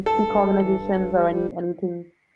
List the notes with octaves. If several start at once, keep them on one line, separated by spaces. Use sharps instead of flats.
G2 A4
G2
G#3
E3
G2
G2
G3
G3